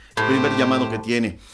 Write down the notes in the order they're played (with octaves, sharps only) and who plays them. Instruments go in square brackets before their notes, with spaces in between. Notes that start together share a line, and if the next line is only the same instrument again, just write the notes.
[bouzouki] A2 [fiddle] G4 C5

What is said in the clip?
el primer llamado que tiene.